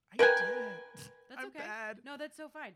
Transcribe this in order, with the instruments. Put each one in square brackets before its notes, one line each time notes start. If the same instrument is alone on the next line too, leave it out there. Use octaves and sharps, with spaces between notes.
[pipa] A#4 B4 G5 G#5